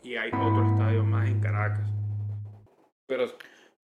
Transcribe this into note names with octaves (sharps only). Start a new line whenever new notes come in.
G#2 A#3 C4 E4 F#5 B5